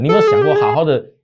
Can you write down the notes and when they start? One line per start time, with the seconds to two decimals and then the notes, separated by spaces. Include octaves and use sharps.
0.09 A4
0.28 G#4
0.42 G4
0.56 G#4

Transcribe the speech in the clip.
你有没有想过好好的